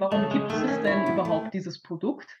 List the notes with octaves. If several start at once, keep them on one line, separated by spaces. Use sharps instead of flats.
C#3 A3
G#3
D#3 A3
C#4
C#4 E4
B3
A3